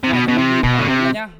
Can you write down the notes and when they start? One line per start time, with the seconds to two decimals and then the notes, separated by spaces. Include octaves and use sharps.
0.04 C3
0.13 B2
0.28 B2
0.38 C3
0.63 B2
0.79 D3
0.88 C3